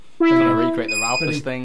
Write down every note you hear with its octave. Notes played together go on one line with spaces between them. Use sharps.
E4
D#7